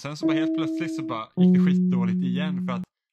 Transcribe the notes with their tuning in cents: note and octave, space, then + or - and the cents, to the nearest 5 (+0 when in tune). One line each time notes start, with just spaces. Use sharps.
E4 -45
F#3 -30